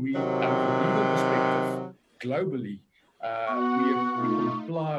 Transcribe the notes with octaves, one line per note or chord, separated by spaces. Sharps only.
C3 D#3 F#3
B3 F#4 F#5 C#6
A3 D#4 F4